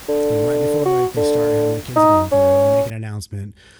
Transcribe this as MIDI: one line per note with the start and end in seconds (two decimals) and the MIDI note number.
0.08 0.82 50
0.86 1.06 66
1.17 1.75 50
1.96 2.21 63
2.32 2.83 61